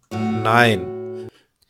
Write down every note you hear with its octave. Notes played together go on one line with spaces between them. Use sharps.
A2 F#4 C#5